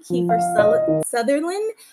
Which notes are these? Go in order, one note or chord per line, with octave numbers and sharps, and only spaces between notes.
F3
F5
D#5
D#3